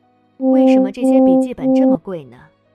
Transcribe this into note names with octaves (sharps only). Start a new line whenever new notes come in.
C4
C4
C4